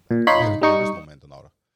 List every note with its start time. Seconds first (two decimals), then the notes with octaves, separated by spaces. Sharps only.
0.11 A#2
0.27 D#4 F4 C#5 B5 C6
0.42 D#4
0.62 G3 D#4 C#6